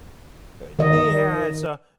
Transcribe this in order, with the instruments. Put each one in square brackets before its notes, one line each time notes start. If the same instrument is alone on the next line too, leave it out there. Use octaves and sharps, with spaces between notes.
[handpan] D#3 D#5